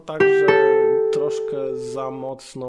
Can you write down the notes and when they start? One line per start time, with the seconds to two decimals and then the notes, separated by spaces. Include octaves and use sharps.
0.20 G4
0.48 A4